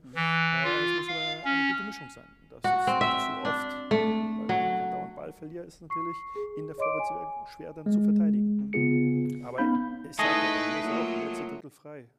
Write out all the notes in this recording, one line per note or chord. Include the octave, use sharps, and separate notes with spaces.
E3
F4
F5
C#4
F#4
C4
E5
D4
A3
F#3
C#6 C7
G#4
C#5 D#5 C6 D6 D7
G#5
G#3
C#3 B3 F4 G#4 C#7
B3 C#4 D#4 F5 B5 G6
A3 D#4 E4 G#4 B4 D#5
F#3 A#3 F4